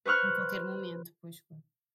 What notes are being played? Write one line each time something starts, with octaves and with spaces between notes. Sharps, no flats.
B4 C5 C#6 F6 F#6